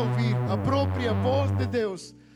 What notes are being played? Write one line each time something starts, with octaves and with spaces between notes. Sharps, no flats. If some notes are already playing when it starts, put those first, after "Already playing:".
Already playing: B2
G#2
G2
F#2
G2
G2